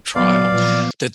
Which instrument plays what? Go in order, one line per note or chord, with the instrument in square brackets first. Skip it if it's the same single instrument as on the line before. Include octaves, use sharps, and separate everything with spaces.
[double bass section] A#2 F#3 B3 [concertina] D5 F5
[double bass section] A#2 F3 B3